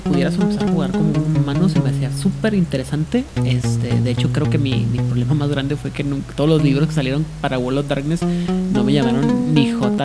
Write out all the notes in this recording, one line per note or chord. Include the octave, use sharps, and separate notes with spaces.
F#3
F3
G#3
G#3
F#3
G#3
D#3
C#3
D#3
C#3
B2
A#2
A#2
B2
A#2
A#2
B2
D#3
F3
F#3
G#3
A#3
A#3
B3
A#3
G#3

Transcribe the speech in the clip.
pudieras empezar a jugar como un humano se me hacía súper interesante. Este, de hecho, creo que mi, problema más grande fue que todos los libros que salieron para World of Darkness no me llamaron ni jota